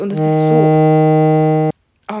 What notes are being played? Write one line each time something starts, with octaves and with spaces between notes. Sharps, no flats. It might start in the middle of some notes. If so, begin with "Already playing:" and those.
D#3